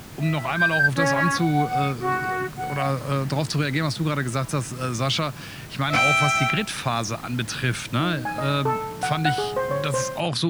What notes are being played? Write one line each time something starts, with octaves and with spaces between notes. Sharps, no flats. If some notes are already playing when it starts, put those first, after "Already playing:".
E5
G6
C#4
F#5
F#4
F#5
E5 G5
D#4
G#5
D#5
A4
F#5
F#5
G#4
C5
C#5
C5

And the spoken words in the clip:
um noch einmal auch auf das anzu äh, oder äh, darauf zu reagieren, was du gerade gesagt hast, äh, Sascha. Ich meine auch, was die Gridphase anbetrifft, ne, äh, fand ich, dass es auch so